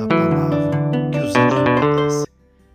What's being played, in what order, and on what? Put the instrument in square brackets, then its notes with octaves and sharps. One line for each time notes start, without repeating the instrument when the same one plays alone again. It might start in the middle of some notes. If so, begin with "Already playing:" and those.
Already playing: [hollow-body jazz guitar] A3
[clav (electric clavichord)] E3 [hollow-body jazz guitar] F#3
[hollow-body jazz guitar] D3
D4
D3
B3
D4
[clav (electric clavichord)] B2 [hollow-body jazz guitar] D4
[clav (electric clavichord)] C3
[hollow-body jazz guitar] D4
[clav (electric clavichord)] B2
[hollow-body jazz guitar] C5
[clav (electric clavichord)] D3
[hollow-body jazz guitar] C5